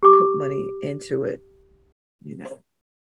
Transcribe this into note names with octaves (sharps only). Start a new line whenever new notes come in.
G4 D6